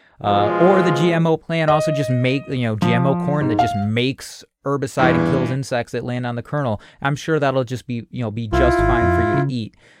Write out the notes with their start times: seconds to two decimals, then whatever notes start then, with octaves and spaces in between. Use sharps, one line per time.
0.24 B2 F3 G#3 F4
1.68 D#5
2.82 F3
3.41 G#2
3.59 F5
4.99 E2 G2 E3
8.53 C2 E4 F4
8.79 G#1
9.02 F2
9.34 C#3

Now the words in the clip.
Uh, or the GMO plant also just make you know GMO corn that just makes herbicide and kills insects that land on the kernel. I'm sure that'll just be you know be just fine for you to eat.